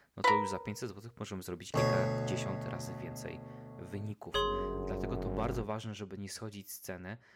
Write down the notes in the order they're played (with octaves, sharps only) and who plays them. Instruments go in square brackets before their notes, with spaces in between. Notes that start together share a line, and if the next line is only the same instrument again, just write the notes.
[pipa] A#4 B4
[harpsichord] D2 B2 C#5
[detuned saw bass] G1 [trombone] F#2 [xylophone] G#4 C#5 C6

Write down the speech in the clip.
no to już za 500 zł możemy zrobić kilkadziesiąt razy więcej wyników. Dlatego to bardzo ważne, żeby nie schodzić z ceny,